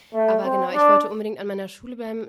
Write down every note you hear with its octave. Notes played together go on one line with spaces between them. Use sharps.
A3
C4
D4